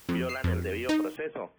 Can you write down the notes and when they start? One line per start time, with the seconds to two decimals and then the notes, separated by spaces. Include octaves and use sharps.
0.09 F2
0.29 C7
0.44 F2
0.89 D#4